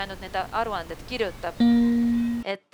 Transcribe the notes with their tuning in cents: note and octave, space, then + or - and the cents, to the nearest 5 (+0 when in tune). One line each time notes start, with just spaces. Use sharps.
A#3 +20